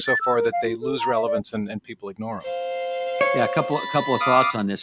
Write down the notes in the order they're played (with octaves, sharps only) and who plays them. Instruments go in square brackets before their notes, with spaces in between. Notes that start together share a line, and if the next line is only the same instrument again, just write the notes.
[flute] A6
E6
A#4
F5
F4
A4
A#5
E5
D5
[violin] C5 F5
[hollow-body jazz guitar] C#5
[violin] B5 A6
[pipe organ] F5 D6 D#6